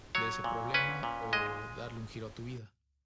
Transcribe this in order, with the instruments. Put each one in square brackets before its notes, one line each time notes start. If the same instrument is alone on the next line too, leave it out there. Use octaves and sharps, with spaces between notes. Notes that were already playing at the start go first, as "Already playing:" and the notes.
[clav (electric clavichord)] F#3 C#5
A#2
C#4 B4
A#2
G#3 D#5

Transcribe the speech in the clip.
de ese problema o darle un giro a tu vida.